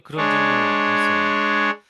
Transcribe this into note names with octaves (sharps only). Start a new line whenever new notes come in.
G#3 D4 C#5